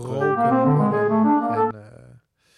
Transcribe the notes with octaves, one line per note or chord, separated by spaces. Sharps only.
G4
A#3
C4
D3
G#3
G#4
A3
D4
A#3
A4